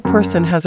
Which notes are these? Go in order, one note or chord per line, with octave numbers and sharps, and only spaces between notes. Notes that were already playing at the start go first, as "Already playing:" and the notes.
F#2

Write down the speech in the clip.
person has